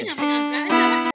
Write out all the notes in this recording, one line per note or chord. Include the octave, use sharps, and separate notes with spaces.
D4
B3 E4